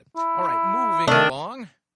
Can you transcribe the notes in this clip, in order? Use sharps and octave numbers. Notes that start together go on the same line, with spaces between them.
E4
D#3 A3 D4